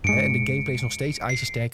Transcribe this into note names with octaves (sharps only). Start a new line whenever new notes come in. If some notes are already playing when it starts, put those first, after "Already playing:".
G2 G#3 C#7 D7
C7